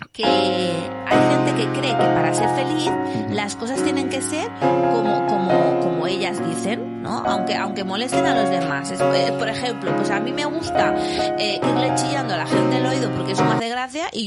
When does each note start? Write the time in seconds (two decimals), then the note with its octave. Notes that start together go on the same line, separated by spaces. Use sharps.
0.23 G#2 F#3 C4 F5 G#5
1.11 C3 F3 G#3 C4 D#4 D#5 F#5
1.90 F5
1.99 C3 F3 G#3 C4 D#4 D#5 F#5
2.38 G#5
2.42 F#5 A#5
2.86 G#2 F#3 C#4 F#5 A#5
3.74 G#2 F#3 C#4
4.61 C#3 F3 C4 F5 G#5
4.83 F5 G#5
5.05 F5 G#5
5.28 F5 G#5
5.49 C#3 F3 C4 D#5 F#5
6.37 A#2 F#3 C#4
7.25 A#2 F#3 C#4 D#5 F#5
8.12 C#3 F#3 C#4 F5
8.23 F#5
8.35 C#5 F5
8.99 C#3 F#3 C#4 C#5 F5
9.87 C#3 F3 G#3 D#4
10.67 F5
10.75 C#3 F3 G#3 D#4 D#5 F#5
11.19 D#5 F#5
11.62 C3 F#3 C4 D#4 G#5
11.76 F#5
11.89 F5 G#5
12.50 C3 F#3 C4 D#4
13.38 C3 D#3 F#3 F#5 A#5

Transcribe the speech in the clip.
que hay gente que cree que para ser feliz las cosas tienen que ser como como como ellas dicen, ¿no? Aunque aunque molesten a los demás. Es- eh, por ejemplo, pues a mí me gusta eh, irle chillando a la gente en el oído porque eso me hace gracia y